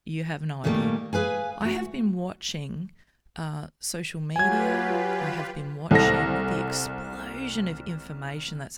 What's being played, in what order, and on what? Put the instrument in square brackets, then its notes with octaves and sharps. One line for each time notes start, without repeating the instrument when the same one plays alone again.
[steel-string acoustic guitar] A#2 D#3 G3 A3 A#3
G#4 B4 F5 G#5
A3 F#4
[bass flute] F#3 [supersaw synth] F4 G4 B4 [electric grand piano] G#5 G#6
[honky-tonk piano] C2 A4 A#6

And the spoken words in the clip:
you have no idea. I have been watching uh, social media, I have been watching the explosion of information that's